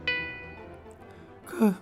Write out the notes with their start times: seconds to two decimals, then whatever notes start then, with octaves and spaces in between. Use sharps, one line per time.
0.08 B4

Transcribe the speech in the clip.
ก็